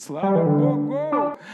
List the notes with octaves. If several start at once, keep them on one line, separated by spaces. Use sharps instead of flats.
G3
E3
D3
D4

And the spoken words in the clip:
Слава Богу!